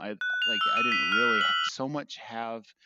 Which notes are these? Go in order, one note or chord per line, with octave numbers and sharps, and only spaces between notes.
F#6
F7
E6
D#7
B6
F6
F#7